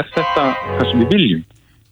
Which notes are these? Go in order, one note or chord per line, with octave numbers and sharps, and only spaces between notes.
C5 D#5 F5 G5 B5 C#6
F#2 C#3 B3 C#4